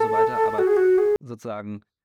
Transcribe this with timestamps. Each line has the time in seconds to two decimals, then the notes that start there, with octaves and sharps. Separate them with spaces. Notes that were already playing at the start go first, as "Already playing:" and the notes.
Already playing: A4
0.59 F#4
0.67 G#4
0.77 F#4
0.98 G#4